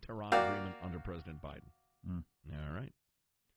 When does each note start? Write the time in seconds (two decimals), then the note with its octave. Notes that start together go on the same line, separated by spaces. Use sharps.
0.32 A#3 F#4 D5 F5 G5